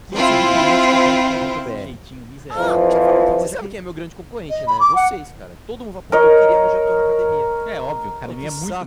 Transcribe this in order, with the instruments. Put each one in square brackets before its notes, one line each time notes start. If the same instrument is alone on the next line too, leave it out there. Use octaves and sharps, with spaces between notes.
[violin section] C4 E4 F4
[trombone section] F2 E3 F3
[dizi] D#5
B5
D6
F#5
[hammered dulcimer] A#4 C#5 D#5